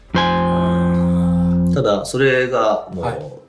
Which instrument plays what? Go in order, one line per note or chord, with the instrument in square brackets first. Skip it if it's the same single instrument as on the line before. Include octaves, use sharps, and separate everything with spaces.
[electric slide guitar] F2 C5 G#5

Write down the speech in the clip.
あただそれがもう、はい。